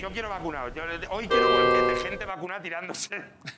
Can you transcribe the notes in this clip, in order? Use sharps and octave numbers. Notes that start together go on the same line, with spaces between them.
B2 G4 A#4 C5